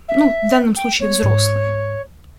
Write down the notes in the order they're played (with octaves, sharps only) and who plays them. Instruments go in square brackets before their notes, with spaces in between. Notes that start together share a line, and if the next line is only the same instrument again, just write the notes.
[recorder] E5
G5
[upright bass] B3 [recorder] C#5
[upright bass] G#2